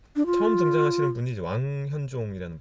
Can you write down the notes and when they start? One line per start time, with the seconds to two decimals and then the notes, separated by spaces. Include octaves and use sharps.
0.16 D4
0.26 F4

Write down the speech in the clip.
처음 등장하시는 분이 이제 왕현종이라는